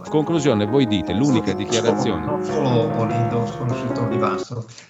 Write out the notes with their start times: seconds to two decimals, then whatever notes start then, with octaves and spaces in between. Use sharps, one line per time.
0.07 G#3
0.27 F3
0.47 G#3
0.68 D#4
0.87 D#4
1.08 G#2
1.29 G#2
1.48 G#1
1.69 G#1
1.88 G#2
2.09 G#2
2.30 F#3
2.49 C#2
2.70 D#3
2.90 C#2
3.09 C#2
3.30 C#2
3.50 C#2
3.71 C3
3.90 C#4
4.11 F#4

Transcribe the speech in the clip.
Mm. Conclusione, voi dite l'unica dichiarazione. non solo Olindo sconosciuto e Olivastro,